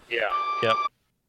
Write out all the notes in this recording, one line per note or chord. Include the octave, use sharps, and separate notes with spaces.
D6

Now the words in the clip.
Yeah. Yep.